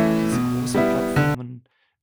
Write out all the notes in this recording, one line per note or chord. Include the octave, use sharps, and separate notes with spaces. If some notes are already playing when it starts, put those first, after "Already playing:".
Already playing: E3 A3 C#4 E4
B2
G3 B3 E4
D3